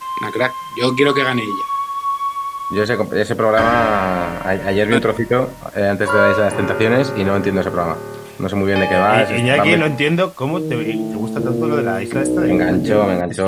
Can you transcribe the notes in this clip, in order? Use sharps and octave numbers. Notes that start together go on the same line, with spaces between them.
C6
C#6
E1 F2 G#2 D4 G6
C#5 B5 F6
D1
D5 G#5
D#3
A2
A#2
B1
F#1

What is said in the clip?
Una crack. Yo quiero que gane ella. Yo ese, ese programa, ayer vi un trocito eh, antes de la Isla de las Tentaciones y no entiendo ese programa. No sé muy bien de qué va. Y, Iñaki, no entiendo cómo te, te, gusta tanto lo de la isla esta. De me enganchó, me enganchó,